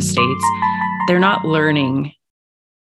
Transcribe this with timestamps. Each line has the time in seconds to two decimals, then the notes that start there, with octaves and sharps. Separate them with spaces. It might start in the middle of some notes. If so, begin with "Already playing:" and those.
Already playing: G2 D#3 F#3 A3
0.18 C6 D6
0.43 A#5 C6
0.62 A5 B5
0.81 A5 B5
1.00 A#5 C6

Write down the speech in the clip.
states. They're not learning